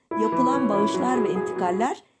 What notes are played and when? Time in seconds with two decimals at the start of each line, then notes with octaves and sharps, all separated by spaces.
0.11 E4
0.32 E3
0.53 C#4
0.73 E4
0.94 F#3
1.15 G#4
1.35 G#4
1.56 F#3